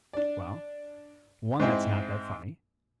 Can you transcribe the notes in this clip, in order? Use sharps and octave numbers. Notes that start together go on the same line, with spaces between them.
D4 D5
G#2 G#3 C4 E4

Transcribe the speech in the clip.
Well, one that's not that funny.